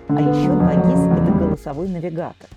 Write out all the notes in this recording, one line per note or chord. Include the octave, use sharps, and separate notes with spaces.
D3
B3
F#3
F2
F#3
C#3
E2
G3